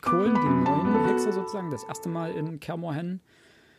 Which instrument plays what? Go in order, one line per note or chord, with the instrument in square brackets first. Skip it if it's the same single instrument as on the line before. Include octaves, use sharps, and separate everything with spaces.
[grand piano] B3 [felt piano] D6
[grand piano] B3
[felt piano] B5
[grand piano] F#2
[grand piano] F#2 [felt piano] A5
[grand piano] B3
[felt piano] A4
[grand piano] F#4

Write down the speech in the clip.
Kohlen, den neuen Hexer sozusagen, das erste Mal in Kermorhen